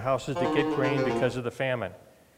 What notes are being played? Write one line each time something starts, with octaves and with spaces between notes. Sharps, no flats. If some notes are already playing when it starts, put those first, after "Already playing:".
F3
D#3
D#3
D3
D3
C3
A#2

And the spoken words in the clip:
houses to get grain because of the famine.